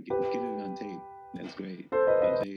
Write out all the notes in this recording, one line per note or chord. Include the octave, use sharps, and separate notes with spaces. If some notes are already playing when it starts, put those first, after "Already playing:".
G4 B4
A4 C5
B4 D#5
B4 D#5